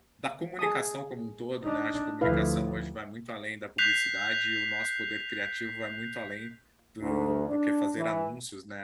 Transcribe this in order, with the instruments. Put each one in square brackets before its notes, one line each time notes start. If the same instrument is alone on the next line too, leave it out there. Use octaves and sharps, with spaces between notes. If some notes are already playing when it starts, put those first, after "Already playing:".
[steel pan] G#4 A5 D#6
[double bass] D4 D#4
[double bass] D2 F3 [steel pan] E4 B4 F5
[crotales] F#6 G6 B6 C7 F7
[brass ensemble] D2
D4
E3